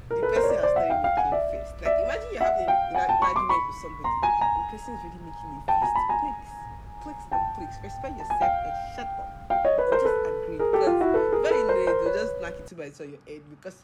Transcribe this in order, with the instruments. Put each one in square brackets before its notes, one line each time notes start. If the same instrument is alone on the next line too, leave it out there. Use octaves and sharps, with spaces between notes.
[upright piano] A#4
A4 B4
A#4 C5
C#5
C5 D5
C5 D5
E5 F#5
F5 G5
F5 G5
F#5 G#5
D5 E5
D5 E5
E5 F#5
F5 G5
F#5 G#5
G5 A5
B5 C#6
C6 D6
B5 C#6
A#5 C6
G#5 A#5
G#5 A#5
G5 A5
G#5 A#5
A5 B5
G#5 A#5
G5 A5
A5
G#5
F5 G5
F5 G5
C#5 D#5
B4 C#5
A#4 C5
A4 B4
G#4 A#4
G4 A4
F4 G4
E4 F#4
A4 B4
G#4 A#4
A4 B4
A#4 C5
A#4 C5
B4 C#5